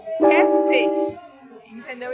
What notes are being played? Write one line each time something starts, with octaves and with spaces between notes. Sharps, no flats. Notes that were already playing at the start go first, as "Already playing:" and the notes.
D#4 E4 G4 D5 G#5